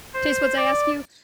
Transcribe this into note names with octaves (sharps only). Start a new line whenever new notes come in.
C5
D5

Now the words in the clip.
Taste buds, I ask you,